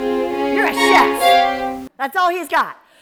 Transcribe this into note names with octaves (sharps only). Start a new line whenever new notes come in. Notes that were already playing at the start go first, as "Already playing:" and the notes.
Already playing: C4 F4 G#4
C#4 G#4
C#4 F4 G#4 A#5 C#6
C4 G4 C#5 F5